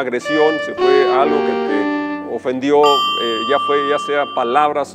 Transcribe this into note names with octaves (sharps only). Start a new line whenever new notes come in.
D5
F#4
A#3 G4
D4
D6 G7